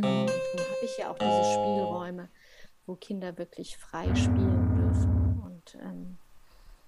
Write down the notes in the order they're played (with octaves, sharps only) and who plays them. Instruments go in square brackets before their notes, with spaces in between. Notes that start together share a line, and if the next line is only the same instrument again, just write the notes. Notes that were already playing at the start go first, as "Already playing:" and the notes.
[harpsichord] C3
C5
C5
G#2
[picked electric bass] F2 G#2 B3